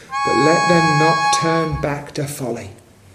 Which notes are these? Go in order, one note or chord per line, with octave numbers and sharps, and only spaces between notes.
G#5 C#6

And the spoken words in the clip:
But let them not turn back to folly.